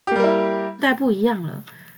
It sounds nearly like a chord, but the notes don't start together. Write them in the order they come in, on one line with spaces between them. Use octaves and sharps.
G4 A#3 G3 A#4 E4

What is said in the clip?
时代不一样了，